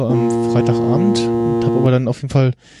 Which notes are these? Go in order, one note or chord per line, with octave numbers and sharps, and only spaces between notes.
A#2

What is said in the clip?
am Freitagabend und habe aber dann auf jeden Fall